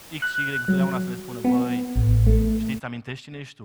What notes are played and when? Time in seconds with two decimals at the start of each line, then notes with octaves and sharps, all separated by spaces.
0.22 F#6
0.68 F#3
1.45 B3
1.96 A1
2.26 A3